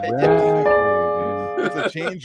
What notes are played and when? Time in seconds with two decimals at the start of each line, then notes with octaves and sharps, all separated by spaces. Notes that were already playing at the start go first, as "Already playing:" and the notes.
Already playing: F5
0.22 G#4
0.66 D5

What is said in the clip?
Exactly, dude. It's a change.